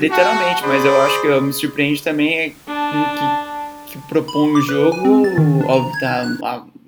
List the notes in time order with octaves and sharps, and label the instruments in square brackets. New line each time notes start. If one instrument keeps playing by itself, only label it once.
[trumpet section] A3 F#4 [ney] A5
[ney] G#4 [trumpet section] C5 D5 B5
[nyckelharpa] D4 A5
[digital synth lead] B5
D6
B4
G#5
C4
A6
D#3
D4
A#5
G#6
F#6